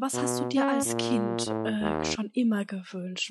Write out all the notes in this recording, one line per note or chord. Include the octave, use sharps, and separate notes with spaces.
B2
C#4
A#2
A2
D#2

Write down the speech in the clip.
Was hast du dir als Kind äh, schon immer gewünscht?